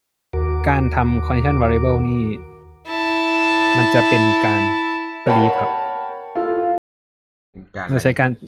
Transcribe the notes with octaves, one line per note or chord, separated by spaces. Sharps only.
D#2 F#4 A#4 D6
E4 A5
A#4 C#5 F#5 G5 A5 B5
F4 A4